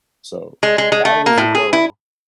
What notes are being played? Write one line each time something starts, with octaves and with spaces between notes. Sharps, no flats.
G#3
G#3
G#3
A3
A#3
A2
G#4
E4